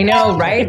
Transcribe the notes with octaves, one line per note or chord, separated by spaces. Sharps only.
F5 F#5 B5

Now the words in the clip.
I know, right?